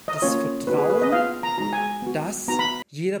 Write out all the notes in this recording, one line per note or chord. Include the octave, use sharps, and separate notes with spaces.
D#5
A#3 C#4 F4 C#5
B3 D#4 F#4 B4
G#4
B4
D#5
B3 F4 F5
A#5
G#3 D#4 F#4 A#5
G#5
B3 F#4
B3 D#4 F#4 A#5
B5